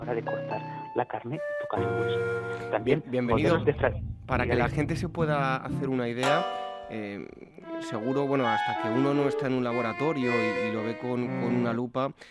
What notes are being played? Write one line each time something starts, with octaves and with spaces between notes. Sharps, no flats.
B2 D#3
C#5
A5
D5
G2 A#2 F#3 A#4
C2 A2 G3
E1 A1
F1 C2 A2
D#1 A1 C#3 E3
D#3 E3 A#3
C#3 F3 C4 D4
G3 A#3 B3 D5
E4
C5
F#5 G#5 A5
E4
D4 G#4 A4
F4
F4 B4
D#4
C3 F#3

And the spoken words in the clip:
hora de cortar la carne y tocar el hueso. También bienvenido. Para que la gente se pueda hacer una idea, eh, seguro, bueno, hasta que uno no está en un laboratorio y, lo ve con, con una lupa,